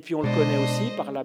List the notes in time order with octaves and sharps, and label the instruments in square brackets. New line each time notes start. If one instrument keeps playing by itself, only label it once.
[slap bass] B2 [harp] G#3 D5 [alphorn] D4 [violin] C5 D#5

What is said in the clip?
puis on le connaît aussi par la